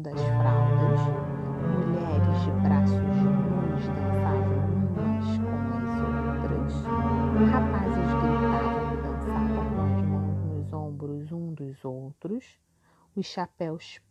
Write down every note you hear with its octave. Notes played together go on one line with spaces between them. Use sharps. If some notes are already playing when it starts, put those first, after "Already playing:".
A#1 A#2 D3
F1 F2 C#3
E3
G1 G2 F3
G3
F1 E2 C#3
G3
G1 F2 C#3
G1 G2 A3
A#3
D2 C#3
F1 E2 C#3 A#3
A3
C#2 C#3 A#3
C#2 C#3
A3
G1 G2 G3